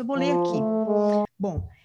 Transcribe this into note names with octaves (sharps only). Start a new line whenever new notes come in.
F3
A3
G#3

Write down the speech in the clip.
Eu vou ler aqui. Bom,